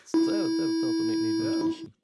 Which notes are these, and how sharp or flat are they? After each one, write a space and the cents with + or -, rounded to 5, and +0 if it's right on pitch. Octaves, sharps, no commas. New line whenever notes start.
E4 -15